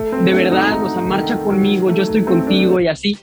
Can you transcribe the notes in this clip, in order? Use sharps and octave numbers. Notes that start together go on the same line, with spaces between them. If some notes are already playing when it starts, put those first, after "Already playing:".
Already playing: A3
C4
A3 D4
F#4
D#4
A3 D#4
D#3
F#3
A3
A3 C4
D4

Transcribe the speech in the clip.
de verdad, o sea, marcha conmigo, yo estoy contigo y así.